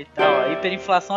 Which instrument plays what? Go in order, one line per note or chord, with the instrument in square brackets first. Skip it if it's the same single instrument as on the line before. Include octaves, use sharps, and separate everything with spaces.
[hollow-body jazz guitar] G4 C5 D5 E5